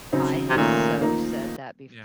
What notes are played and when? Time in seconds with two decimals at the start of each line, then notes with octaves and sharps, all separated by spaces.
0.12 C#3 F#3 C4 D#4
0.50 C3
0.56 A#2 D#3 A3 C#4
1.01 F3 A#3 D#4